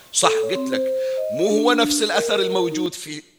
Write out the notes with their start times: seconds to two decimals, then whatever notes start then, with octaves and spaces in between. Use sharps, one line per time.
0.22 A4
0.43 C#5
0.55 C4
0.71 C5
1.17 D#5
1.49 D4
2.13 A#4
2.71 D#4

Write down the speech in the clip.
صح قلت لك. مو هو نفس الأثر الموجود في